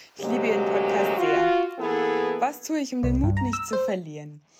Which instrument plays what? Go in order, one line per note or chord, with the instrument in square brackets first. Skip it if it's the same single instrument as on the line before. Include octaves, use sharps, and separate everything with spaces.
[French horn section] D2 C3 F#3 G#3 A#3 G4
F4 F#4
E3 A#3 B3 E4 G#4 A4
[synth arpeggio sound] C2
G2
A#5
E6
C5